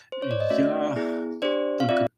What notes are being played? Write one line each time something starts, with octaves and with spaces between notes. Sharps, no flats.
C5
C#5
D5
D#5
A3 C#4 F#4 D5 E5
B3 E4 G#4
D4 G4 C5 D5
F5
C4 F4 D5 E5